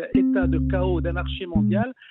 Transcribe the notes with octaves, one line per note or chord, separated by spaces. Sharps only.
C4
C#2 C#3
A#2 G#3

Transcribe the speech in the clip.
état de chaos, d'anarchie mondiale,